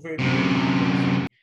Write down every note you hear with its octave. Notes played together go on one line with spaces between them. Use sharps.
F#2 C3